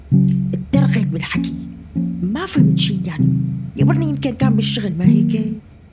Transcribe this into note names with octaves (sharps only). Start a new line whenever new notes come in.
C#3 F#3 C#4
C#3 F#3 C#4
F3 A#3 C#4
F3 A#3 C#4
C3 D#3 F#3 C4
C3 D#3 F#3 C4
C#3 G#3 C#4
C#3 G#3 C#4
D#3 F#3 A#3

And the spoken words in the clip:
ترغل بالحكي ما فهمت شي يعني. يقبرني يمكن كان بالشغل ما هيك؟